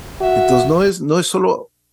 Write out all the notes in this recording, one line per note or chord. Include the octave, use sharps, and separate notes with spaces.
F#4 E5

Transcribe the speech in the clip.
Entonces, no es, no es solo